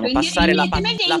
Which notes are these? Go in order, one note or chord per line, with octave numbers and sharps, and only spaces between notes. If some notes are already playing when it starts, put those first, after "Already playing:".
F3
F#3
F3